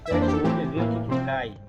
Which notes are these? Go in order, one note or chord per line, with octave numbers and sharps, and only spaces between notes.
E5
F2 E3 A#3 D4 D5
C5
G4
A4
A2 E3 A3 C4 G4
A2 E3 A#3
C3 F3 C4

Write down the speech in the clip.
fecha o olho e vê o que que cai.